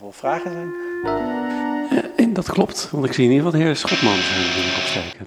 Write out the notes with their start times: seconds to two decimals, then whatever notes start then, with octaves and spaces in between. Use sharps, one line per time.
0.22 F4
1.04 G#1 D4 A#4 E5 F#5 A#5
1.20 B3
3.88 F#2 C4